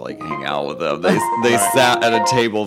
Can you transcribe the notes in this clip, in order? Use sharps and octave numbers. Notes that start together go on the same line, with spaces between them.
D#4
D#6
F4 C6
C5
C5
F4
F4 C6
A#5
C6
A#4 C6
G5
A#4 F5
C6
A#5
F4
G5
F4 F5
F5
C5 A#5
C6